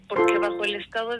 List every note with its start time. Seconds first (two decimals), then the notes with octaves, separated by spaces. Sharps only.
0.16 F4 A4 C5 C6
0.29 C6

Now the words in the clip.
Porque bajo el estado